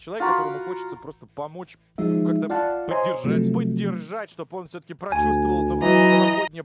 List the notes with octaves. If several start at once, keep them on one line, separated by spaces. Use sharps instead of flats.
F4 F#4 A#4 B5
F3 G#3 D#4 E5
F4 D5 F5 F#5 A5
C5 C#5 D#5 G#5 A#5 C6
C3 F3 F#3 A3
D2 G#5
E3 F#3 D#5 A#5